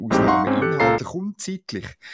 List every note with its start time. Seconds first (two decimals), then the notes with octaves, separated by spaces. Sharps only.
0.10 A#1 A2 G#3 C4 D#4 G4
0.27 D#4 F5 F#5 C6 C#6
0.47 G#2 C4 C#4
0.62 G4 A4 F#6 C#7
0.80 C#2 A#2 A4 F5 A#5 C7